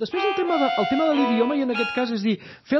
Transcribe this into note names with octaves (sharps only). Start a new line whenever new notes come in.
G4 G#4
F5 F#5
B3 E4
G#5 F6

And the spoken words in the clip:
Després el tema de, el tema de l'idioma, i en aquest cas és dir, fer